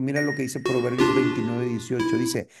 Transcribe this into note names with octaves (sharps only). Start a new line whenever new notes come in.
A#6
F#4
D4 F4 G4
E4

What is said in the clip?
mira lo que dice Proverbios 29, 18, dice,